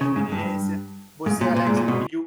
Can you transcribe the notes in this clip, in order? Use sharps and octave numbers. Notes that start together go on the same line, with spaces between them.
C#3
G#2
G2
G#2
A#2
A#2
G#2
A#2
B2